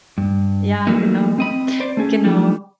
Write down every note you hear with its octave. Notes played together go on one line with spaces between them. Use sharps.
G2
E3 F#3 G3 A3 A#3 D#4
C4 D#5 B5
C5 D5
A3 C#4 G#4
F3 F#3 A3 D4 D#4 F4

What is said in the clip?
Ja, genau. Genau.